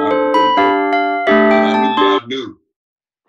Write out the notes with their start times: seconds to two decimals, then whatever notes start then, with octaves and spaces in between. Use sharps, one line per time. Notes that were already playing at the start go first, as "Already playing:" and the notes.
Already playing: D4 A4
0.11 C5
0.34 B5
0.57 D4 G4 F5
0.93 F5
1.27 A3 D4 G4 E5
1.51 G5
1.74 A5
1.97 D4 G4 C6